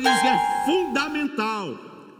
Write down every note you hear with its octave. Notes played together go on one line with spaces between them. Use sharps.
A#4 G5 G#5 C6